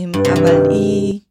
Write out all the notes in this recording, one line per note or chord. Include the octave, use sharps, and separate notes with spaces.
G2
C3
E3
D#3